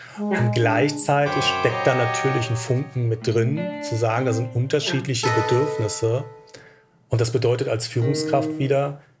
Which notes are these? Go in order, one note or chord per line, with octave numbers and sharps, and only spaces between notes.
G#3
D4
F#2 C5 C#5 G5 B5 D6
F#3 G4 C#5 D#5
A2
D4
C4
A4 B4 D#5
D#3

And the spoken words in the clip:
Ja. Und gleichzeitig steckt da natürlich ein Funken mit drin, zu sagen, da sind unterschiedliche ja. Bedürfnisse. Und das bedeutet als Führungskraft wieder,